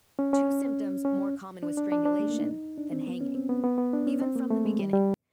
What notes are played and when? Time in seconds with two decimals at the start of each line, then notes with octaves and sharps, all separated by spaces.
0.19 C#4
0.33 C#4
1.05 C#4
1.63 D4
1.77 D4
1.92 D4
2.06 D4
2.20 A3
2.30 A#3
2.39 D#4
2.78 D4
2.92 C4
3.07 B3
3.21 C#4
3.35 C4
3.49 B3
3.64 B3
3.78 B3
3.93 D4
4.07 C#4
4.21 C4
4.36 A#3
4.50 A3
4.65 G#3
4.79 G3
4.93 G3